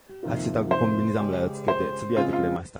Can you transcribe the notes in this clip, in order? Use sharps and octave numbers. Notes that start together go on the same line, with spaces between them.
F2 C3 D#3 A#3 F4
C5
C#3 G#3 C#4 G4
C5
C#3 G#3 C4 F4
F4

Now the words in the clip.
ハッシュタグコンビニ侍をつけてつぶやいてくれました。